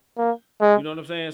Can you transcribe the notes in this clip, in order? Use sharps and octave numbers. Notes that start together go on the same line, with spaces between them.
A#3
G#3